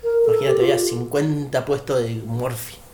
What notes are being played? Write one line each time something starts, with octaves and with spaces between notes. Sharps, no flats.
A#4
A4
G4
F4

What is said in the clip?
Imagínate, había 50 puestos de morfi.